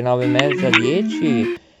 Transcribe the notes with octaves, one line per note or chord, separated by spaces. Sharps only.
D4
F#4
F#3
E4
G4
A3
D#4
A#3
F4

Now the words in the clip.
nove e mezza a 10